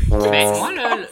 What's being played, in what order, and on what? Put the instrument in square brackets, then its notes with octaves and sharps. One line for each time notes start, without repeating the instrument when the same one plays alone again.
[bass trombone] G#2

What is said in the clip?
Mais moi, passe?